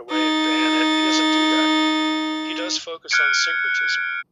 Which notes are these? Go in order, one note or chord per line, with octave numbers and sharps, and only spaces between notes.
D#4 A6
F6 F#6 G#6 C#7 D7